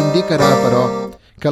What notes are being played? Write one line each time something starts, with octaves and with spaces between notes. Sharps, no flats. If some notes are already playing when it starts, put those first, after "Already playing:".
Already playing: G3 D#4 C5
C3 G3 A#3 G4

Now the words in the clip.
indicarà, però, que